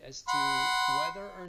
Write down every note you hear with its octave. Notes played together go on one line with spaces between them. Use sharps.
F#5 B5 C6